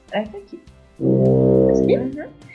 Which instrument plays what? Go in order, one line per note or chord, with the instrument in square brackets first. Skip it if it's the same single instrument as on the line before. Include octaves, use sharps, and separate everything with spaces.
[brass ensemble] C2